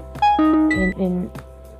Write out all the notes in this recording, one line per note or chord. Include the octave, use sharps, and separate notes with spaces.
G#5
D#4
D#4
B6